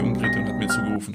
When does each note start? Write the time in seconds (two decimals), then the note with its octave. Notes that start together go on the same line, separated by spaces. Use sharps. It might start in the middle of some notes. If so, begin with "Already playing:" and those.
Already playing: B1 B2 G3
0.24 A#6
0.69 F6